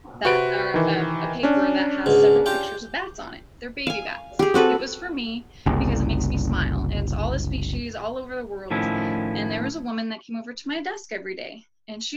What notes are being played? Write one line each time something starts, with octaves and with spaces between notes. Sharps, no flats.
C3 F#4 B4 D7
D#3 E3
C#4 D4
C#2 G#2 B2
F4 G4 G5
F5 G#5
G4 G#4
C4 F#4 A4 B4
F#1 C2
A2 D#3 F3 C#4 E4